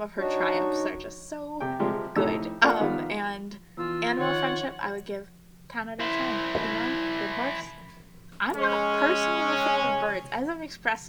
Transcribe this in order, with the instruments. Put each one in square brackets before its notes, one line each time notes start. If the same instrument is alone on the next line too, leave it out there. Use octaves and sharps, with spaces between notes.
[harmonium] D4 D#4 F#4 C#5
[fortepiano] C3 G5
C3 F3 G3 G#3 G4
F2 A2 C3 D#4 A4 E6
A#3 D4 F4 A4 F#5
D#3 G3 B3 F4
[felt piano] E2 [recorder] F4 [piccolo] E6
[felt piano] D#3 [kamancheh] C#5 [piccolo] F#5
[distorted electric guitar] E4 C5
[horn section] G#3 C#4